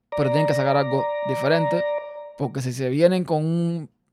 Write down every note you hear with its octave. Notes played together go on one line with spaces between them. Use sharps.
D5 A#5